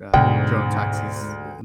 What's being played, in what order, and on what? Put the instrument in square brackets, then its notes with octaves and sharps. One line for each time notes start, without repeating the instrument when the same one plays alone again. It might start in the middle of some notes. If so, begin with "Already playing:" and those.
[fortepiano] D2 [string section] G#2 [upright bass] B2 [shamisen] G5